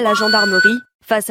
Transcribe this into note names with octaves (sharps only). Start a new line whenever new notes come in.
C#6
F6
F#6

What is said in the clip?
la gendarmerie. Face